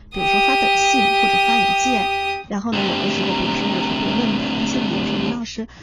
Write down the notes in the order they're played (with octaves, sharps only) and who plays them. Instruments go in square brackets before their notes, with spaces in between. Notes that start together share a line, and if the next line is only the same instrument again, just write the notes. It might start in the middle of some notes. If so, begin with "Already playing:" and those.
[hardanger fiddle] G4 D#6
[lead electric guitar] D2 C3